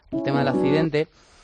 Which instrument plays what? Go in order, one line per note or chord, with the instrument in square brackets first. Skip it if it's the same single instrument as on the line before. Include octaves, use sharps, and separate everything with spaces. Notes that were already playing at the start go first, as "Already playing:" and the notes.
[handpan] C#4 [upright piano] E4
[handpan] D4
[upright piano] B3
[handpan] C#4
[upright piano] F#3 [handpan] D4